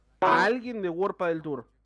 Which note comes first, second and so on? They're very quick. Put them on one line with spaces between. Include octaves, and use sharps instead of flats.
F#3 E4 B3